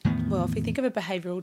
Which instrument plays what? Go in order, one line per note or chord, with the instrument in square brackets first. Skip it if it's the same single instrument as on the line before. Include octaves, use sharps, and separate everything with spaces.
[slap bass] E2 A2 D#3 B3